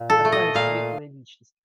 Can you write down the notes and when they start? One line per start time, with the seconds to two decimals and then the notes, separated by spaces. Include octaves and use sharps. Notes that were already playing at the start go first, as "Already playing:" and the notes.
Already playing: A#2
0.10 A4
0.25 A3
0.32 D#5
0.55 A#2 F5